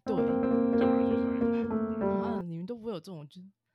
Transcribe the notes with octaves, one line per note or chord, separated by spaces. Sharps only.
C4
A#3
C4
C4
A#3
A#3
C4
A#3
A#3
A#3
A3
G3